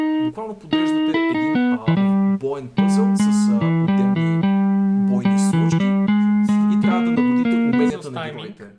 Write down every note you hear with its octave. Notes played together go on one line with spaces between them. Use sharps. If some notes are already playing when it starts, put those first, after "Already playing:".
Already playing: D#4
D#4
E4
D#4
B3
E3
G3
G3
G#3
E3
G3
E3
G3
G3
E3
E3
G3
G#3
G#3
G#3
A#3
B3
A#3
B3